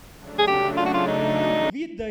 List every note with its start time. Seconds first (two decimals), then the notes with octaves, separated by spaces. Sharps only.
0.17 C#3 F#3 A3 D4
0.39 G#4
0.47 G4
0.77 F4
0.86 F#4
0.94 F4
1.08 D#4